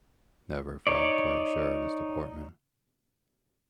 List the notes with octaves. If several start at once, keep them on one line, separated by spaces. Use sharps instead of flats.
D#4 C#5 D5